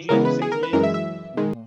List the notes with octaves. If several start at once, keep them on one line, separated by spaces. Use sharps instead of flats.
C#3 E3 G#3 B3 A#4
B4
G#4
A#4
B4
F#2 E3 G#3 A#4
E5
E5
D#3 G#3